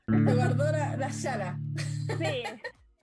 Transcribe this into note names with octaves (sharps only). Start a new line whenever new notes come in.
A2 D3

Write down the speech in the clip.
se guardó la, la chala, Sí.